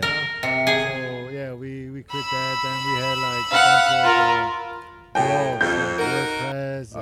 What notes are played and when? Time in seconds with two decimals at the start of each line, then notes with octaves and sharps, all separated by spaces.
0.02 A#4
0.43 C3
0.67 G#4
2.11 B5 E6
3.51 F5 F#5
4.03 F4 A#4
5.15 A2 F#3 G5
5.61 F2 G6
5.99 D#4 F#4 A#4